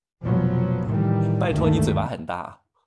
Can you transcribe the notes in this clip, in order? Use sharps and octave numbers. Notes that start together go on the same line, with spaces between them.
F1 B2 F3 F#3 B3
A2 D#3 E3 G3
G#1 D2 G2 D#3 A3 A#3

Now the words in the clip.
拜托你嘴巴很大，